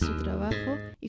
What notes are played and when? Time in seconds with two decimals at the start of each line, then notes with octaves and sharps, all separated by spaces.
0.01 D#2
0.51 G#2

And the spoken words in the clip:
su trabajo y